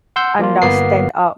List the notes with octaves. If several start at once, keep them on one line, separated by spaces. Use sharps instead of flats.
F#5 C6 E6 G6
F3 A#3 F4
G1 A#3 B3 C7